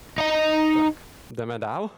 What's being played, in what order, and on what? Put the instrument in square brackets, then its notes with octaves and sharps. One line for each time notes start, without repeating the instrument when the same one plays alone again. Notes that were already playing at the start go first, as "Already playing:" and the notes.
[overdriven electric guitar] D#4 D#5